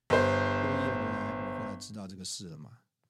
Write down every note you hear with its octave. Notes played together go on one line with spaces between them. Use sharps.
G1 C5